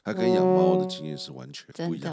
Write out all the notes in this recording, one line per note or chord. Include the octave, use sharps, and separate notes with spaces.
F#3